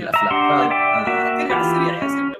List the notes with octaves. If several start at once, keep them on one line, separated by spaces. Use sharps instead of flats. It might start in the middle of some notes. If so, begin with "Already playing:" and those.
E5 A#5
D4 G4 F#5 C6
D5 E5 G5
A#3 F#4 E5
E3 F4 G4 B4
C#4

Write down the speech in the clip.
الأفلام ف... طيب آه، كذا على السريع ياسر